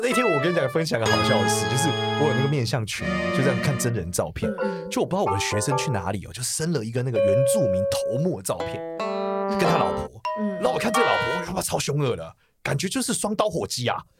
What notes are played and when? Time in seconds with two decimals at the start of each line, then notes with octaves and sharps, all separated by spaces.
0.10 E5
0.46 D5
1.06 A2 G#4 G#6
3.01 F3 F#3 A#3 F4 D5 D#5
4.43 A#4 C5 C#5
4.58 D#4 F4 G4 B4 C5 B5
5.26 G4 G5 A5 B5 D6 E6
5.51 F#4 A4 C5 D#5
5.70 G4 B4 D5 G#5 A5 D6
7.16 C#5
8.60 E3
9.00 G3 A3
9.64 A#3 C4 A4
10.25 D#5 B5
10.94 A#4 B4 G5 C#6 D6